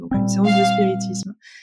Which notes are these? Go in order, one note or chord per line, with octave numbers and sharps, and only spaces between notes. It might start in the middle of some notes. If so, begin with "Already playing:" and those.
A#2 G3 C4
F5